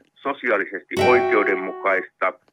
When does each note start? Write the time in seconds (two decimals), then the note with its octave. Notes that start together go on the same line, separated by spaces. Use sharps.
0.97 F#4 E5 G5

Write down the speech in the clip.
sosiaalisesti oikeudenmukaista,